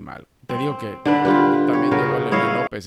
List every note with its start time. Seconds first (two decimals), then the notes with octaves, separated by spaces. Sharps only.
0.49 C4
1.05 D3 D4 B4
1.25 F4 G4 B4
1.73 G4 C#5
1.91 C#3 B3 A#4
2.32 E4 C#5 D#5 F5